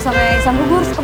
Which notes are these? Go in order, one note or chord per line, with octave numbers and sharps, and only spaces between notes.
C5
C3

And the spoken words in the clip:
sampai gue harus ke